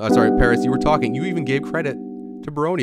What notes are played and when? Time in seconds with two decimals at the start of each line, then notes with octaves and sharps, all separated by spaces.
0.09 G3 B3 D4 D#4 G4 F#5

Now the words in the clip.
uh, sorry, Paris. You were talking. You even gave credit to Baroni